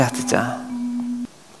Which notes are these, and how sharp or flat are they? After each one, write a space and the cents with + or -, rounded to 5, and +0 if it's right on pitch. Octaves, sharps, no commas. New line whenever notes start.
B3 +25
B3 -30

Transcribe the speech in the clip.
vet ikke jeg.